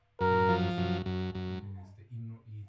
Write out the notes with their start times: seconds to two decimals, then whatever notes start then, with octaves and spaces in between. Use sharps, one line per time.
0.21 F#2 A#4
0.49 F3
0.78 F#2
1.06 F#2
1.35 F#2